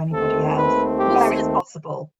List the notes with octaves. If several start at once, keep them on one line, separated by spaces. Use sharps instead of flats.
D#2 D#3 A3 C4 A4
B4
G4